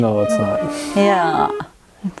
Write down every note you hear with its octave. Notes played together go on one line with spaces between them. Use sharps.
D#5
D4
F4
G#4